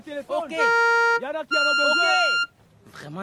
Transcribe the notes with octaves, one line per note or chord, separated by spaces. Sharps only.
A#4
F6